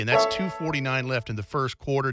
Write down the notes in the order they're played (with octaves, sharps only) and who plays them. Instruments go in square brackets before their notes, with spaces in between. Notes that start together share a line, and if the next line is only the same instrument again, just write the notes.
[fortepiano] A4 C#5 E5 C#6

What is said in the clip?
And that's 249 left in the first quarter.